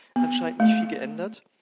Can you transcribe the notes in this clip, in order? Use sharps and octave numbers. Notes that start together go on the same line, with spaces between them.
B3
A3